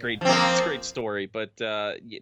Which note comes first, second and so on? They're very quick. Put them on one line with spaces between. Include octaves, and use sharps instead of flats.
F3 C4 A#3